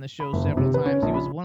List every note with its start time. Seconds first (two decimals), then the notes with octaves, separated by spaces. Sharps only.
0.20 B5
0.33 F#1
0.45 G1
0.57 C3
0.74 B4
0.86 C#4
1.02 A#1
1.14 B5